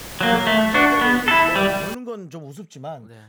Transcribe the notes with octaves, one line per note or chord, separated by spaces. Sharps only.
F#3 A#3
A3
D4 F#4
B3
E4 A4
G3